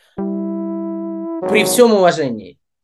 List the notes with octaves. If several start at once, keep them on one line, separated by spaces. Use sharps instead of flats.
G3 E4
G#1 F#3